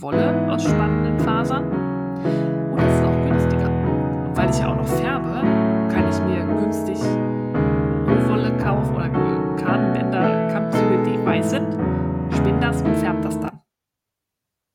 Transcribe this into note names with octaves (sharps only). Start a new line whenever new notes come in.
G#2 E3 B3 E4
D#2 D#3 G#3 D#4
C#3 E3 G#3 B3
C#3 F#3 C#4
C#3 E3 G#3
E2 B2 G#3 B3 E4
E2 B2 G#3 B3
C#3 F#3 B3 D#4 G#4
C#2 B2 A3 E4 A4
E3 B3 F#4
A2 F#3 A3 C#4
F#2 D#3 A3 C#4
D#3 A3 D#4 G#4
B2 G#3 D#4
D#2 C#3 G#3
B2 A3 C#4 E4
C#2 B2 A3
D#3 F#3 C#4 F#4 A4
B2 A3 C#4 F#4
E3 A3 E4 A4
B2 G#3 D#4 A4
G#2 E3 A3
E2 C#3 F#3
E2 C#3 G#3 B3
D#3 A3 E4